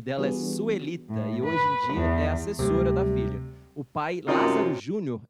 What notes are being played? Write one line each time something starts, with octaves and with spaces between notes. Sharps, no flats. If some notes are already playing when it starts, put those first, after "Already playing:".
E3 G3 B3 D4 F#4 G#4
A2
B4
E2
D2 C3 F#3 G3 A3
F#2 C3 D#4 F4 D#5